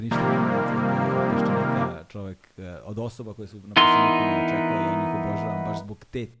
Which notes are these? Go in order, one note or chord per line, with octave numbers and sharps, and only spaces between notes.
C3 D#3 F3 G3 A#3
E3 B3 D#4 A#4 C6